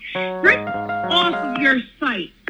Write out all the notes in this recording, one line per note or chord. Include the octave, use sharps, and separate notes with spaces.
F#3 C#5
G#2 D#5
F5
G#2
F5
F#3
F5
G#3 F5